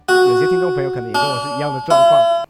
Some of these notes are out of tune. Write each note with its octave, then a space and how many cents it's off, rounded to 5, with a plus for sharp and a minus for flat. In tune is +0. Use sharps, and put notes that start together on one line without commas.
F#4 -10
D4 -40
E4 +45